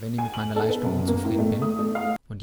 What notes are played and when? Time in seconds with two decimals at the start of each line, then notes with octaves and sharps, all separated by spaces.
0.18 G#5
0.34 F#7
0.56 A4
0.69 B3
0.85 F#2
1.08 A#3
1.25 A2
1.38 A3
1.62 D#6
1.79 A3
1.95 F5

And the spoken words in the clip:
wenn ich mit meiner Leistung unzufrieden bin und